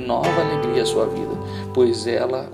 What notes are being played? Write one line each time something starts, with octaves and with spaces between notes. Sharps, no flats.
D3 G3 B3 A4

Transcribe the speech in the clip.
nova alegria à sua vida, pois ela